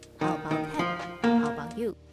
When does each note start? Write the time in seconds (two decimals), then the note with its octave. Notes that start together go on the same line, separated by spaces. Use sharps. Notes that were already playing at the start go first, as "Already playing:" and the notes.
0.21 D#3
0.51 D#3
0.79 F3
1.24 A#3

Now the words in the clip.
好 about tech，好 about you，